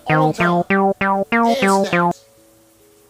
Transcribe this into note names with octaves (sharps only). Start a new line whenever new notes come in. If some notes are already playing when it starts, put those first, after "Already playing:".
D#3
F3
G3
G3
A#3
G3
F3